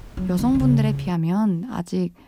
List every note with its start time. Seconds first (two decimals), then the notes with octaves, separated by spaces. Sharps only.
0.17 F#3
0.39 D#3
0.55 A#2
0.60 C#3